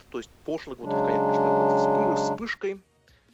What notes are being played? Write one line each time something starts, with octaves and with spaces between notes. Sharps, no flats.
C#3 F#3 G#3 D4